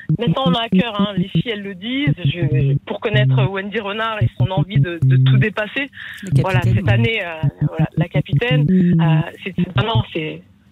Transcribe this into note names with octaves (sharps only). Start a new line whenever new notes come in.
D#3
E3
F3
F#3
G3
F3
E3
D3
C#3
C#3
C3
C#3
C3
A#2
B2
D3
C#3
C3
C#3
C3
B2
A#2
A2
A2
A#2
C#3
D3
D#3
D#3
D3
C#3
D3
F#3
F3
E3
D#3
F3
B2
A#2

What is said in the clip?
Maintenant, on a à cœur, hein, les filles, elles le disent. Je, pour connaître Wendy Renard et son envie de, de tout dépasser, voilà, cette année, euh, voilà, la capitaine, euh, c'est non, c'est